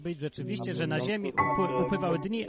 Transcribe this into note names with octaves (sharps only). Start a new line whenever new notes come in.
B2 F#3
C#3 D4 F#4 A5 C#6 B6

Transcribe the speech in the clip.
być rzeczywiście, Na że na Ziemi znaczy- upły, upływały dni,